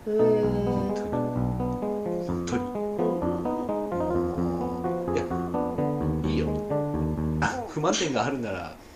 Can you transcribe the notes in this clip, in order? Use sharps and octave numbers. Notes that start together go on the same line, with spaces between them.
B2 D#4
B1
B3
G#3
B2 D4
B1
B3
G#3
F3
F2
B3
G#3
F3 B3
F2 D4
B3 D#4
G#3 D#4
F3 F4
D#4
F2 F4
F2
B3
F3 F#4
F2 G#4
F2 F#4
B3 D4
D3 B3
D#2
D#2
G#3
D3 D4
D#2
D#2